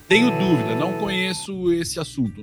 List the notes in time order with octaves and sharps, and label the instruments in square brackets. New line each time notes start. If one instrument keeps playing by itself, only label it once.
[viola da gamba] B2 F#3 [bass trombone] E3 [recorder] A4 [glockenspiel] A5 D#7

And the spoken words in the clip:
Tenho dúvida, não conheço esse assunto.